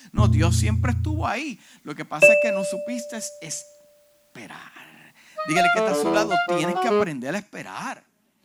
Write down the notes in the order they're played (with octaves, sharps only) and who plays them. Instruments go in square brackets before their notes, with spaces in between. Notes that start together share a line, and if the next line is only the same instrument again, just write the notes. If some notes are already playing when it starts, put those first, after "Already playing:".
[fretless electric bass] F2 A#2 A3
[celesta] D5 E7
[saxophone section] D#5
F5
A3
D3
E2
F5
F3
F3
F#4
G#3